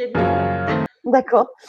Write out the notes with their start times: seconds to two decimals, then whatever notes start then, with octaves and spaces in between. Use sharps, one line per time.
0.15 F#2 C#3 F3 A#3 C#4
0.67 D#3 A3 C4